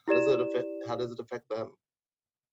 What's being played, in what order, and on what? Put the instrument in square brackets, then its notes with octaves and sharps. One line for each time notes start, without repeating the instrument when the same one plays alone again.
[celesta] E4 G4 D5 E7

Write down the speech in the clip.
How does it affect, how does it affect them?